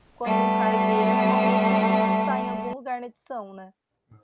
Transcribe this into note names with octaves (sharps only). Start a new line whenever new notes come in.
G3 A3 B3